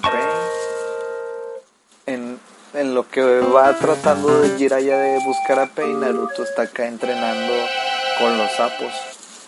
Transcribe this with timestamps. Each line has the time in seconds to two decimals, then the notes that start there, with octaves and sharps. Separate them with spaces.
0.04 A#4 C5 D#5 A5 C#6
3.42 C4
3.65 E4
3.81 C#3
4.04 G2
4.28 C3
4.43 G3
4.90 G5
5.82 A#3 G4 G#4
6.29 C#5
7.02 C5 E5 F#5 G5 E6 F#6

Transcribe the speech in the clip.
Pain. En, en lo que va tratando de Jiraiya de buscar a Pain, Naruto está acá entrenando con los sapos.